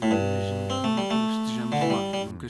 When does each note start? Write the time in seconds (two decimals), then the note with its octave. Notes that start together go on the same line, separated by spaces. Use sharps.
0.02 A2
0.11 G2
0.70 C4
0.84 A3
0.97 G3
1.11 A3
1.72 D3
1.81 E3
1.90 G3
2.13 G3